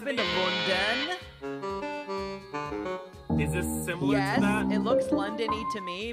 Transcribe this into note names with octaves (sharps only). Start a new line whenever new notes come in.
G#4 C5
C#3
G3
D4
G3
D3
G#2
F#3
D#2
C#3
C2
C5
D4
C6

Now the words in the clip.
to been to UK? London. is this similar yes, to that? it looks Londony to me,